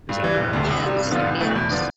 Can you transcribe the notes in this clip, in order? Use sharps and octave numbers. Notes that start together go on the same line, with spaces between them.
G2
E3 G3
E1
D2 C3
C2
C3 G3
G2
D3 F3 B3 F4
C2
B2 A3 E4 B4
E2
D3 F3 B3 D4